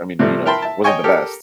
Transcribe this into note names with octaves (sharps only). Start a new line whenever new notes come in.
C3 F3 G3 A3
A#4 E5 G5 A5 B5 C6
E5 A5
C#5 D#5 G5 G#5 C#6
G4 A4 A#4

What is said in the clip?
I mean, you know, wasn't the best.